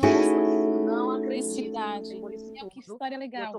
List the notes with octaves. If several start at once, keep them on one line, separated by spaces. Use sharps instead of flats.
A3 C#4 D#4 E4 F#4 G#4